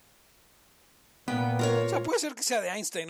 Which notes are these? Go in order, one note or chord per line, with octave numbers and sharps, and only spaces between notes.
A#2 B3 G5
F4 A#4 C#5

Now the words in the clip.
O sea, puede ser que sea de Einstein.